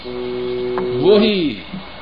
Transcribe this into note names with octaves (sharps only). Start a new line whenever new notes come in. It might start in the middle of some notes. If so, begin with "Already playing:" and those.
B2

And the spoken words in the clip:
وہی